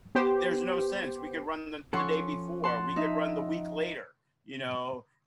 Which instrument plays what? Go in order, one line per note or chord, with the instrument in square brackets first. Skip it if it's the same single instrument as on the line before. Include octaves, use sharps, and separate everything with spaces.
[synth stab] B3 G4 C5
[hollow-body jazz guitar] F3 C#4 A4 [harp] F#5 C6 C#6
[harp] F#5 A5 C6
D#4 E5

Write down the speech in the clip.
there's no sense we could run the, the day before we could run the week later you know